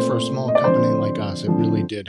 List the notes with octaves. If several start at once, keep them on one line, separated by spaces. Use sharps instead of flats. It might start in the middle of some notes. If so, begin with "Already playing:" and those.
Already playing: A#2 A3 C4 C5
D#5
D5
D3 F3 C4 C5
D3 F3 C4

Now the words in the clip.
for a small company like us, it really did